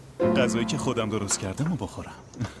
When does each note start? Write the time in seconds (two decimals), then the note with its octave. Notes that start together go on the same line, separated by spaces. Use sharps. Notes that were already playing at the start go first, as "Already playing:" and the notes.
0.20 B1 A2 F4 C5